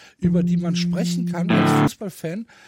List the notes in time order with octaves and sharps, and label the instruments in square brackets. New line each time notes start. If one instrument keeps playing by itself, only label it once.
[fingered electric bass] F3
[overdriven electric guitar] A2 D3